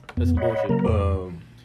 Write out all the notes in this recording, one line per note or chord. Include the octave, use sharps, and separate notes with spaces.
F2 B3
C#5 D#5 F#5 B5
C#3 F#3 A#3 A#4 A#5
F2